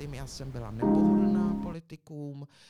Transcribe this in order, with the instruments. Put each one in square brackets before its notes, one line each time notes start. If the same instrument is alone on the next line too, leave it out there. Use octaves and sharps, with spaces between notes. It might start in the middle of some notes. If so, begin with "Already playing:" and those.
[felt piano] C#3 F3 G#3 D#4 G4